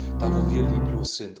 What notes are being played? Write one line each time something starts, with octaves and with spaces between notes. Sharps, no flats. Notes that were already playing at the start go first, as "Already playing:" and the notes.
Already playing: C2 B2
F3
D3